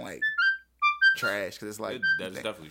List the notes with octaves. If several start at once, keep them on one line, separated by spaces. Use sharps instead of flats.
A6
F6
G6
D6
G6
F6
G6